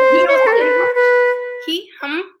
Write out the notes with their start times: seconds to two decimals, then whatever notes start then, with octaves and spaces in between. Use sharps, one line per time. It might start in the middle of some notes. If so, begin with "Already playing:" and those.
Already playing: C5
0.27 C#5
0.35 C5
0.47 A4
0.52 A#4
0.61 B4
0.95 B4